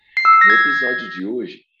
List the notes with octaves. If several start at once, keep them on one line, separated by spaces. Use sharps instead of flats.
C7
E6
C7
A#6
G#6